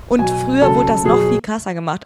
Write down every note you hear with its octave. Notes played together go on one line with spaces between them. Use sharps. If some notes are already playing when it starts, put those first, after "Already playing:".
B2 F#3 G#5
C#3 F#3 A4
B2 F#3 G#4